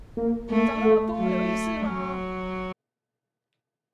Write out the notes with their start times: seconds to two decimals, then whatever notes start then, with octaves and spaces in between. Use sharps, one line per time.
0.17 A#3
0.50 A3 A#3
0.84 A3
1.19 F#3 A3
1.87 F#3